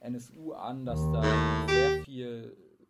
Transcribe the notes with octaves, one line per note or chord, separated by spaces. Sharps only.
D#2
A2
G4